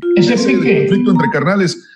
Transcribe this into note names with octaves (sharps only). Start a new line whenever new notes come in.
F4
A#3
C4
G4
B3
A#5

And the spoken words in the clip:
ese conflicto entre carnales.